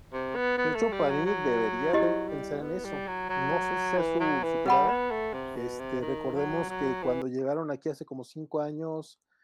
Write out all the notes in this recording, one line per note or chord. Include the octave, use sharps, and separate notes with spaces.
C3
B3
B3
A3
G3
F#3
F#3
F#3 E4 G4 D#5
G3
B3
G3
F#3
F#3
E3
F#3
E3
G3 B4 F#5 B5
B3
A3
C3
B2
C3
D#3
F#3
F#3
E3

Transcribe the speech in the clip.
De hecho, Panini debería pensar en eso. No sé si sea su, su tirada. Este, recordemos que cuando llegaron aquí hace como cinco años,